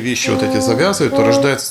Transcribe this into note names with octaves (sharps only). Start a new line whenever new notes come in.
C4
C#4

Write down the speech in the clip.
вещи вот эти завязываю, то рождается